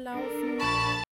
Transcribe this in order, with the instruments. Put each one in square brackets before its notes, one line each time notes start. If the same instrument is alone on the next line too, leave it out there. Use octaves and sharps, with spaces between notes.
[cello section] D4 A4 A#4
[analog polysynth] A#1 B5 [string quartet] A5 A6 [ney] C#6